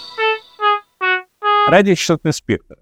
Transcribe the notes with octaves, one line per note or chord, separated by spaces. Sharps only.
A4
G#4
F#4
G#4